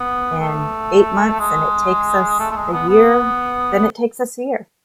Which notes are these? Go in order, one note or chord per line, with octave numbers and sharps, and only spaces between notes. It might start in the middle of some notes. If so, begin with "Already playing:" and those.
Already playing: B3
A3
G#3
A3
A3
G#3
B3
B3